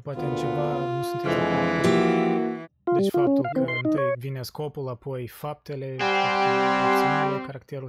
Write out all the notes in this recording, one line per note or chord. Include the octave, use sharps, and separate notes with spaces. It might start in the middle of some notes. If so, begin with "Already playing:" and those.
D2 A#2 B3 F4
F2 D3 E3 G#3
F3 A#3 E4 F#4 G4
F4
G3
F4
C#4
F5
C4
C6
D#4
C#5
G3 C4 G4 F#5 G#5 C6